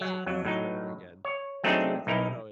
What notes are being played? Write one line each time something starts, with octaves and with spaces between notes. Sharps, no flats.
F#3
F2 F#3
A2 F#3 D#4
C#5
F#3 A3 C4 D4 D#4 G#4
B1 D#4 E4 A#4